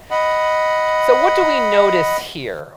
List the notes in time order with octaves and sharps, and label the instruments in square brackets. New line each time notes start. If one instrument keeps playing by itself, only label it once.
[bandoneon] D#5 F#5 B5